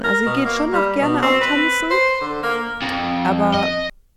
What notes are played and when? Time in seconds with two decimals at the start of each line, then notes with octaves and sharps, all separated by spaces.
0.04 A#4
0.26 B2
0.45 A#3
0.73 G3
1.01 B2
1.22 C4
1.41 B4
1.91 C5
2.21 D3
2.43 A#3
2.82 F2
3.54 D#5